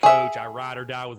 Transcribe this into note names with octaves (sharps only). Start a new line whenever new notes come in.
G#4 E5